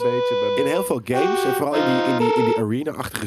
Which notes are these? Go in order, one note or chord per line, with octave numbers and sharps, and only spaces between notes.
B4
F#4 G4 G5
F3 D#4 F4
A4 A#4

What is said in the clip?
beetje bij In heel veel games, en vooral in die, in die, in die arena-achtige